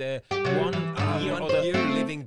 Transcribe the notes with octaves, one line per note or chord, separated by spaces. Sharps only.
G4
C3 F#3
E3
G#2 D3
C5
A3 C4 F4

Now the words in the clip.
äh, One, ah, Year one Year Living